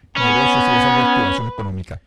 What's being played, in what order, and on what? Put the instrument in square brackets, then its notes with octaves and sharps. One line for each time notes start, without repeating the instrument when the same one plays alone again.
[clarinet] B3 [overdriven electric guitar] C#4 [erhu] B4